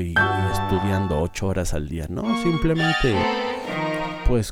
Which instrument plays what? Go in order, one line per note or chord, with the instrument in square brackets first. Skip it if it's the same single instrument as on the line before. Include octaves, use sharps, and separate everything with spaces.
[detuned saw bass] G2 [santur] F#4 E5 F#5 [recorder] A5 [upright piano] G6
[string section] A#3 C#6
D#5 F#5 G5 F6 G#6 A6
A3 B3 C4 A4 A#4
D#3 F3 D#4 A#4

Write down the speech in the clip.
y, estudiando ocho horas al día, ¿no? Simplemente pues